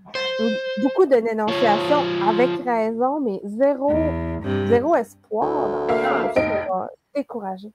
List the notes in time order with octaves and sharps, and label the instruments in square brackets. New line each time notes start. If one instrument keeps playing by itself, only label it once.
[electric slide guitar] C5
[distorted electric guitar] F3 C#5
[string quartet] E2
G2 C3
[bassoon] D2
[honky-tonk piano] A#3 E5 F5
F1 D#4 D7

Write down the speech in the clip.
beaucoup de dénonciations avec raison, mais zéro, zéro espoir dans tout ça. Ah, ça, ça m'a découragé.